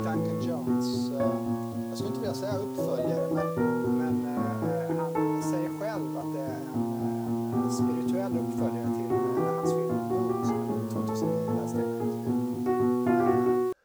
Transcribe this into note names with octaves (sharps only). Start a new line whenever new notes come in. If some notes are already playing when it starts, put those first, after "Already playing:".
Already playing: A2
E3
B2
B2
B2
A#2 C#5
A#2
A#2
C3
C3
C3
E3 C#5
D#5
E3
C#5
E3
D5
B2 A#4
B2
B2
A2
E3
E3
D#3 A4
D#3
D#3
D#3
D#3
C3
A#2
A#2
A#2
B2 G4
B2
B2
A#2
A#2
A#2
C3 F#4
E3 G4
E3 F#4
A#2 F4
F#4
A#2
G4
A#2
G#4
A2 G#4
A2
A4
E3
A#2 A4
A#2 A#4
A#2 G#4
B2
B2
F#4
B2
B2 F4
G4
F#4
B2
F#4